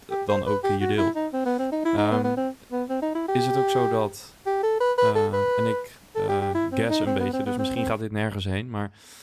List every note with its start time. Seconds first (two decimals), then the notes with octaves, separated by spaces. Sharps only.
0.11 G4
0.28 C5
0.46 B4
0.63 G4
0.80 F#4
0.98 E4
1.15 D#4
1.33 C4
1.45 B3
1.59 C4
1.72 D#4
1.85 E4
1.98 D#4
2.11 B3
2.24 B3
2.37 C4
2.72 B3
2.89 C4
3.02 D#4
3.15 E4
3.28 G4
4.46 G4
4.63 A4
4.80 B4
4.98 B4
5.15 A4
5.33 B4
6.15 A4
6.29 G4
6.41 G4
6.55 E4
6.72 C4
6.89 D#4
7.07 C4
7.20 B3
7.33 C4
7.46 B3
7.59 C4
7.76 C4